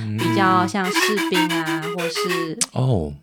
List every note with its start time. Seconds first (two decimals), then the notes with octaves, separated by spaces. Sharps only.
0.20 E4
0.85 G#4
0.94 E4
1.01 F#4
1.17 E4
1.34 D#4
1.49 E4
1.66 E4
1.82 G#4
1.98 B4
2.15 G#4
2.29 F#4